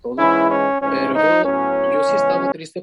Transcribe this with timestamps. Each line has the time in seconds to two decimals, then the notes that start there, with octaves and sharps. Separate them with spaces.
0.18 G#2 E3 G#3 C#4 E4
0.50 C#4
0.81 G#2 E3 A3 C#4
1.12 D#4
1.44 A2 F#3 B3 C#4
2.07 C#3 E3 G#3 B3